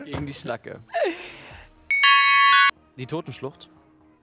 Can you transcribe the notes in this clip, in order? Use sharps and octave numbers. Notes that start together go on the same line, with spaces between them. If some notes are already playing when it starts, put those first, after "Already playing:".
C#7
C#6 G#6 A6 B6 F7 G7
F#6 G#6